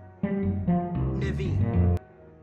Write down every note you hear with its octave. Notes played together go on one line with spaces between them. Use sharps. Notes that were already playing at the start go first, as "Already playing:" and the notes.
G3
F#1
F3
C2
D2
G1
A#2
F2